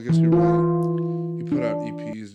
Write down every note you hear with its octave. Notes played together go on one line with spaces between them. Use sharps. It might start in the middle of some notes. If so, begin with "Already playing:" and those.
E3
F4
D4